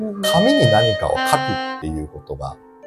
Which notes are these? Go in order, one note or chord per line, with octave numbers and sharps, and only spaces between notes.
D#5
C4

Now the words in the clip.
紙に何かを書くっていうことが